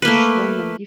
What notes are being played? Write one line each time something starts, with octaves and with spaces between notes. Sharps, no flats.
A3 A#3 B4